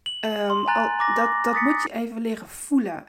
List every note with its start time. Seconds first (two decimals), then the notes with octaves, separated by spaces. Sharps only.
0.06 F#7
0.50 C6
0.68 G#5 A#5 F#6 A6
0.99 A#5 D6 A#6
1.54 D#6 A6 B6 C#7